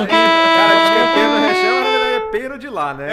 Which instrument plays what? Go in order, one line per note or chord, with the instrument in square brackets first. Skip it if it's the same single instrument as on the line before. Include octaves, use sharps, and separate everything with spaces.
[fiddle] E4
D4
F#4
A4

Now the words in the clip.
Mas- hein? O cara diz que é peno reché, mas na verdade é peno de lá, né?